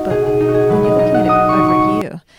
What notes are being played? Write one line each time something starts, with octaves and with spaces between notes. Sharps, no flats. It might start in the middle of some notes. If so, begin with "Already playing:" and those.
Already playing: D#4 F#4
B2 G#4
G#4
D#4
F#4
G#4
F#3 B4
D#5
D#4 D#5
F#5
D#4 D#6
C#6
F#3
C#6